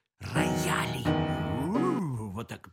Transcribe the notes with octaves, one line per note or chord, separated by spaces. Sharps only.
E2 D#3 F#3
F#1 E2 D#3
C#3 F#3 B3